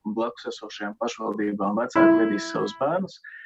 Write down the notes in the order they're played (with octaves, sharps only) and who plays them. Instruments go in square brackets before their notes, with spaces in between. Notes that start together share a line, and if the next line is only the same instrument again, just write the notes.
[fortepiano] E4 B5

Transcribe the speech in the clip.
blakus esošajām pašvaldībām vecāki vedīs savus bērnus.